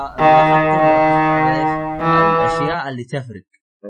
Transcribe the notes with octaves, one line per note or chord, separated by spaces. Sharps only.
D#3
D#3
E3